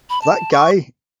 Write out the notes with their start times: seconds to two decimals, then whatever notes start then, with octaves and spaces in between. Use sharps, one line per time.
0.10 B5
0.22 A5
0.52 C#6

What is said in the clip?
That guy